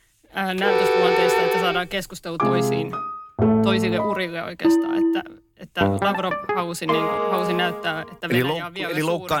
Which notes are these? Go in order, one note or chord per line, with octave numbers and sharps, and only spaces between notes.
F#4 G4 A4 B4
C3 G#3 F4 G#4 G#5 D6
D#6
A1 A3
D#5 B5
E4
G2
G3
A5
D5
G#4
G#3 A#3 C6 D6 D#6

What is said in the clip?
ää, näytösluonteista, että saadaan keskustelu toisiin, toisille urille oikeastaan. Että, että Lavrov halusi, niin kuin, halusi näyttää, että Eli, Venäjä on vielä eli